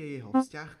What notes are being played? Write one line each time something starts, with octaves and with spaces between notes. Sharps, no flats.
C4